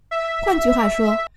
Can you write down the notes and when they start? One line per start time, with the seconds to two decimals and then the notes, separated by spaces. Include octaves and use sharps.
0.11 E5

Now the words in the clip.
换句话说，